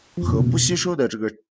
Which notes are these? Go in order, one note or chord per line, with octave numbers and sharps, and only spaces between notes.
F3
F2
A#2
C#3
B2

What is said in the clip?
和不吸收的这个